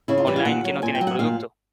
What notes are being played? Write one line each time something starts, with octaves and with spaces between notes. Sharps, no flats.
C#3 E4
F4
E3 G3 B4
F5
A#2 F#5
F#3
A#2 G#5
G5
F#3
F#5
A#2 F5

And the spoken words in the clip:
online que no tiene el producto.